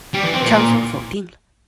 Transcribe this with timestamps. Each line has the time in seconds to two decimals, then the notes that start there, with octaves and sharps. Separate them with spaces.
0.14 G3
0.23 E3
0.33 C4
0.43 A#2